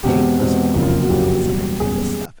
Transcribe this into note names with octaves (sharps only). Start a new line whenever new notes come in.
E2 B2 G#3 C4 G4
E2 B2 G#3 C4
F#1 F2 C#3 F#3 A#3
F4
F#4
F#1 F2 C#3 F#3 A#3 G4
F#1 E2 B2 G3
F#1 E2 B2 G3 G#4